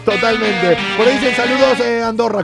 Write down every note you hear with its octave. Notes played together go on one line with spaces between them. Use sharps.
B3
A#3
G3
G#3
B3
C#4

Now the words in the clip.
Totalmente. Por ahí dicen saludos eh, Andorra.